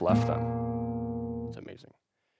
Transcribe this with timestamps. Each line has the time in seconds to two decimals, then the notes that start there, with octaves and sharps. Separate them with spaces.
0.09 E2 A#2 A#3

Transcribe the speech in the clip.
left them. It's amazing.